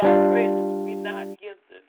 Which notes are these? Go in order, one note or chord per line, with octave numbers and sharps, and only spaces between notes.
G3 D4 F4